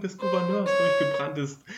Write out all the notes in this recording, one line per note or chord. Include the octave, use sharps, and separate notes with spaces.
C5
C#5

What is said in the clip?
des Gouverneurs durchgebrannt ist.